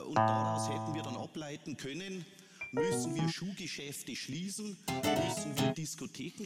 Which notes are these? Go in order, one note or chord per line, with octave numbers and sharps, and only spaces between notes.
A2
D7
A#4
B2
E4
E3
C3 C4 F4 G4
G#3 D4 A4 E5 F#5
A#2 C#3 E4 F#4 A#5
G#3
D#2 A2 C3 G#3